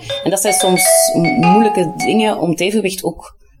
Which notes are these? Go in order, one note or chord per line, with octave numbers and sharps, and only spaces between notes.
C#5
F#5
C#5
F#5
E5
F#5
G#4 G#5
F#5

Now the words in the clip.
en dat zijn soms moeilijke dingen om het evenwicht ook